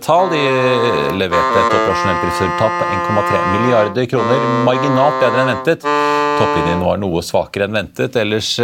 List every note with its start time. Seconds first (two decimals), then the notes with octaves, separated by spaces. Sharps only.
0.18 C3
1.32 C3
1.50 A#2
1.69 A2
1.89 F3
4.15 A#2
4.72 C3
5.85 D3